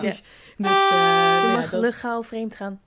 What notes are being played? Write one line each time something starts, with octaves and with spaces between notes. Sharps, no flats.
G4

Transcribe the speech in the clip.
precies. Dus, eh, Dus je nou ja, mag dat- legaal vreemd gaan.